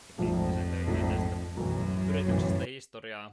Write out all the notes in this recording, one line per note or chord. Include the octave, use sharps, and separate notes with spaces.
A#1 F2 G#2 F3 A3
A#1 G#2 F3 A3
B1 F#2 A2 E3
B1 A2 E3